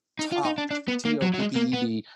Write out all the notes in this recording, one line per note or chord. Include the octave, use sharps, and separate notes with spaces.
D#4
F4
D#4
D4
D4
B3
A#3
F#3
F#3
G#3
A#3
B3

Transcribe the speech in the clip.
topped T O P P E D.